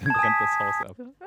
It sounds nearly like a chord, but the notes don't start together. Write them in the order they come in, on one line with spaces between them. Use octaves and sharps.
G#6 A5 D#6 G#5 B6